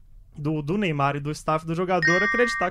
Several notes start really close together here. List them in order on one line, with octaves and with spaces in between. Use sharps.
A#6 G6 C7 D6